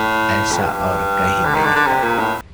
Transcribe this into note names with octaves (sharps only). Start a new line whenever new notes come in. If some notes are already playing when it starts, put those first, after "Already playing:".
Already playing: A2
F2
G2
D3
D#3
D3
D3
C3
A#2
A2